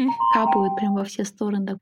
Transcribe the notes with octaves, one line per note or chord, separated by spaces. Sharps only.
A#5
C6
A#5
G5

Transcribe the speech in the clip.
Капают прям во все стороны.